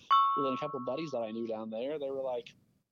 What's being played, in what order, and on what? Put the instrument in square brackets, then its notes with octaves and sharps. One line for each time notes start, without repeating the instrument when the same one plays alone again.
[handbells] C#6 E6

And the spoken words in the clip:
Well, then a couple buddies that I knew down there, they were like,